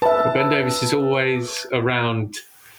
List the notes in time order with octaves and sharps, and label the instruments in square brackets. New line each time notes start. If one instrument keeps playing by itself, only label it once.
[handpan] B4 E5 [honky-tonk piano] A5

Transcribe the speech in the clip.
but Ben Davies is always around.